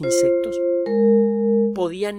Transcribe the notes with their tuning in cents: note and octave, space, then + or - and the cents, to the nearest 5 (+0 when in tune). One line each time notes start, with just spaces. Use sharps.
F4 -20 C5 +20
G#3 +0 A#4 -15